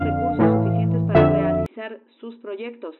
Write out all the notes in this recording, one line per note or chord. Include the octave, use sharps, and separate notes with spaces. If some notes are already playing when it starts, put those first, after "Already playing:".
Already playing: F2 D3 F5
A2 E3
F2 D3 E5